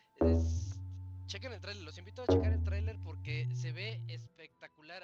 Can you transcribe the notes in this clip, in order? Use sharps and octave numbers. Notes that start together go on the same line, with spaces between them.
E2
G#2
F#2
F#2
E2
F#2
B2
A#2